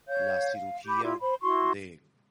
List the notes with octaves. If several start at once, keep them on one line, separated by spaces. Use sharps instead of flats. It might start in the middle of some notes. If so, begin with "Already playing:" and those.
C#5 F5 G6
F5
G4 B5 D6 G6
E4 F4 G4
C5 B5
E4 F#4 C6 C#6